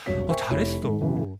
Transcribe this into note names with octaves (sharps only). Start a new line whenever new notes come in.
E1 C2 G2 F#3 C#5 B6
A#4 C5 E5 G5 G#5 C#6
F1 E4 C#5
G#2 D#3
F#2 C#3 E3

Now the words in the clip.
어, 잘했어.